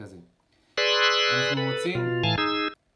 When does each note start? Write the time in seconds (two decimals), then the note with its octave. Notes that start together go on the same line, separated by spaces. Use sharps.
0.78 G#4 B4 D5 C6 E6 F#6
1.57 A4 B4 B5
1.95 B2 F4
2.24 A2 E3 F5 G#5 A5
2.38 D#4 G#4 E6